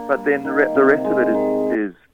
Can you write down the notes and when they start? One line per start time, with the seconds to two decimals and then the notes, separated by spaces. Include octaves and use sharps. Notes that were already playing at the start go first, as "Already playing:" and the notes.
Already playing: A#3 D4
0.14 G3
0.45 D#3
0.75 C3
1.04 G#3
1.34 D#3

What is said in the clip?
but then the re- the rest of it is is